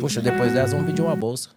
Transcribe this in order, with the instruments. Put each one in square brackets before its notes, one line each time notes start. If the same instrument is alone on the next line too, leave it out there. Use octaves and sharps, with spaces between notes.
[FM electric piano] G#3
[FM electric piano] G3 [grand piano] F#4
[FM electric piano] B3
G#2
F3
G#3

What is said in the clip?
Puxa, depois dessa vamos pedir uma bolsa.